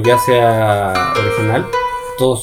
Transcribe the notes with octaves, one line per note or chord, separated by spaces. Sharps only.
B4
C4 D6 E6 F#6
A#4 C5
B4